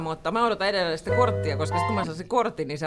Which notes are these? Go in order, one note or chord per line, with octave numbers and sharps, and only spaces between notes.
G2 B4 D#5 B6
F5 A5 A#5 C6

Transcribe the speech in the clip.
mutta mä odotan edelleen sitä korttia, koska sitten kun mä saan sen kortin, niin se